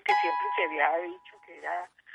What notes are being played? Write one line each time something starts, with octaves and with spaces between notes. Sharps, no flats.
G#5 B5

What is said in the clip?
que siempre se había dicho que era